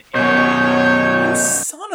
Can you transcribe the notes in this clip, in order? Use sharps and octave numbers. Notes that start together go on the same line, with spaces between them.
F#2 B2 C#5 G6